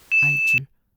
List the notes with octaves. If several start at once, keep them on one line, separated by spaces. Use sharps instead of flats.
E7